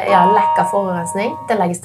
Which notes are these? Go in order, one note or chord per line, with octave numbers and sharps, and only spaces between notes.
C#5 D#5 A#5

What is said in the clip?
ja, lekker forurensning, det legges